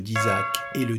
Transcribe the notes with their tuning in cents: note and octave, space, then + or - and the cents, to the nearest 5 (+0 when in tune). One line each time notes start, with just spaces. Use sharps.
C#5 +0 F5 -35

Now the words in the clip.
d'Isaac et le